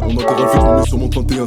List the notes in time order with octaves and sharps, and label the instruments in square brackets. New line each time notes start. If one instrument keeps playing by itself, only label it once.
[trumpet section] A3 E4 G4 A4 C#5